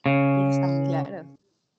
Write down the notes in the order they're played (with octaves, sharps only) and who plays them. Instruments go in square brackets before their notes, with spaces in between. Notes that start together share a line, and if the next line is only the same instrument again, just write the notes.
[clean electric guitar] C#3